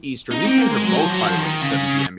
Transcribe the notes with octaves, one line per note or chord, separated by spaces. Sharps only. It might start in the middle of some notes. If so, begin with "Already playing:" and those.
D#4
C4
A#3
G#3
F#3
F3
F#3
F3
D#3
C#3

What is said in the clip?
Eastern, these games are both, by the way, at 7 p.m.